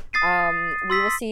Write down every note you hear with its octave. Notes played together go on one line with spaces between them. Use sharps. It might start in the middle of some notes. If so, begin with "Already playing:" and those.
D#6 A6 C7 D#7
C6 E6 B6